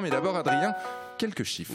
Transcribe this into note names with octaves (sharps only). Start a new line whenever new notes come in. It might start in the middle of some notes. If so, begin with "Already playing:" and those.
Already playing: F#3
B3 D#4 D#5
F#3 F#4 F#5
B3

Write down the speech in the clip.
Mais d'abord, Adrien, quelques chiffres.